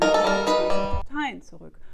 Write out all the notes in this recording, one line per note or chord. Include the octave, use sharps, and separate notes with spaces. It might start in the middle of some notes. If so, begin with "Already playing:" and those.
D#4 A#4
A4
G3 A#4
D#4 B4
G3